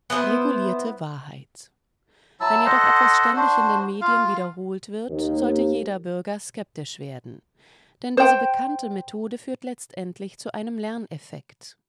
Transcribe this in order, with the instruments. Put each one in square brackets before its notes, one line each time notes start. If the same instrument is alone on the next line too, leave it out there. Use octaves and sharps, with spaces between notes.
[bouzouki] B3 E4 G4 C5
[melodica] F#3 E4 A5 E6
A4 C5 D#5 F#5
D4 F#4 C5
F4 F5
[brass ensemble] D#2
[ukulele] C5 G5